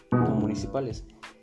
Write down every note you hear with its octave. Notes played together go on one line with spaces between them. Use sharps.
B2
E2
C3
G2